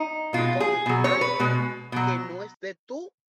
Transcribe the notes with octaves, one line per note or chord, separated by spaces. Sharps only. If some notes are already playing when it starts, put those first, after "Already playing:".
Already playing: D#4
B2 G#3 F4
G#4
B2 F#3
C#5
B4
B2 G#3
B2 F#3